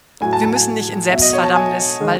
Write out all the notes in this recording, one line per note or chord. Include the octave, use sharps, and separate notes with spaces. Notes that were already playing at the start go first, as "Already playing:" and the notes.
A2 F#3 G#5
A5
A5
G#5
B2 F#3 E5
D#5
C#5
A5
G#5
D#3 G#3